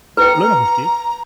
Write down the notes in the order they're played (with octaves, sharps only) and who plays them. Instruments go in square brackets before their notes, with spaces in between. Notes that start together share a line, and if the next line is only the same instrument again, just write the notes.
[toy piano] B4 G5 [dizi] A#5